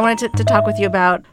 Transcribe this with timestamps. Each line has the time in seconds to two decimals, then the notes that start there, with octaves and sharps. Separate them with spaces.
0.04 A#5
0.34 G#2
0.47 E5